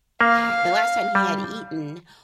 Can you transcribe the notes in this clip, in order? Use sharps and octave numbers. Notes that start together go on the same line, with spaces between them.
A#3 F5
G3